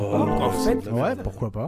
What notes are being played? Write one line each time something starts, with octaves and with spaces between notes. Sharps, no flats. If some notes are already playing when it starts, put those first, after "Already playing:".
D#3 A3 D#5
F#5 A5 C6
C4 A4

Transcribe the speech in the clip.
Oh, en fait, Ouais, pourquoi pas.